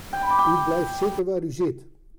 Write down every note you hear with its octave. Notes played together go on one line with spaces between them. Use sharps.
G5
B5
D6
G5